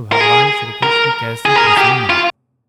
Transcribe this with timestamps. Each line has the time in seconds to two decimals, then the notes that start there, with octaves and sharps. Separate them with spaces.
0.13 A#4
0.20 G#4
0.83 A#4
1.46 G#4
1.56 A#4
1.67 G#4
1.77 G4
2.10 F4